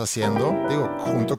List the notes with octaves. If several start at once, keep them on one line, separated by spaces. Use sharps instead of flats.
C#3 G3 B3 A#4 A#5
G4 G5
E4 E5
B4
D4 D5
B2 F#3 A#3 E4 E5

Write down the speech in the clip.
haciendo, digo, junto